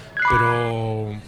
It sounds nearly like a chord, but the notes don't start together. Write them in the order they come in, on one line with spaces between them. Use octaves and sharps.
G#6 F#6 C7 B5 D6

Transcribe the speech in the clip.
pero